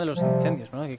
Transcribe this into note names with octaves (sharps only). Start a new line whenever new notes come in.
C3 F3 G3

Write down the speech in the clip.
de los incendios, ¿no? Que